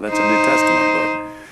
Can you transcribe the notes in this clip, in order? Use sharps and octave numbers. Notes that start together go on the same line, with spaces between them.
D#4 C5